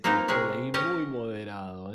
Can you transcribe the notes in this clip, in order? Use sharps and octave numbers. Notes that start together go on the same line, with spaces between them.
A#3 C4 D#4 F4 A#4 B4
C3 G#3 C#4 G#4
C#4 G4 D#5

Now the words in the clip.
cómo estoy ahí muy moderado.